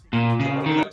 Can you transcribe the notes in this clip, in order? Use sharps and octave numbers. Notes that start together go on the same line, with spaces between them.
A#2
C#3
D#3